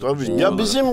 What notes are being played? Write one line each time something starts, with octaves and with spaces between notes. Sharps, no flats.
F2